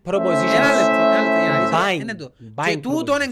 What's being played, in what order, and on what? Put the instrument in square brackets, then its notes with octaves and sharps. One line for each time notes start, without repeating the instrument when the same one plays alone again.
[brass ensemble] A3 C#4 E4 C5 E5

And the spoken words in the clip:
selling proposition Ένα σου; λεπτό, ένα λεπτό, για να Το δεις ότι buying, είναι το. buying Και τούτο είναι proposition.